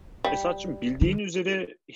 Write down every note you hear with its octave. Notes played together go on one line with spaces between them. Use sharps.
G3
D3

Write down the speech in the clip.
Esat'cığım bildiğin üzere